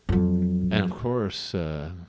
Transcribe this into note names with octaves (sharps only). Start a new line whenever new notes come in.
F2 F#3